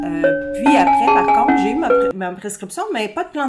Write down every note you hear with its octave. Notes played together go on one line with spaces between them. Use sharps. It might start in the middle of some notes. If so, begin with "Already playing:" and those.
Already playing: D4
C#5
C#4 A5
G#5
G#4 A5
G#5
C#4 F#5
B4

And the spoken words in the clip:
Euh, puis après, par contre, j'ai eu ma, pr- ma prescription, mais pas de plan